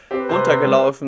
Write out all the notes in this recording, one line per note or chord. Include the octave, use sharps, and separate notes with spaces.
C4 G4
B4
C3 C5
B4
C3 C5
G3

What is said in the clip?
Runtergelaufen,